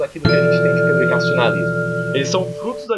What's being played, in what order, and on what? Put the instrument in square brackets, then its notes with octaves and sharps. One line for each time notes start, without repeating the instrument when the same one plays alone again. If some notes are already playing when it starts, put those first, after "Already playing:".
[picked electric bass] B2 E3 F3 [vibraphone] A4 D5 [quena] F6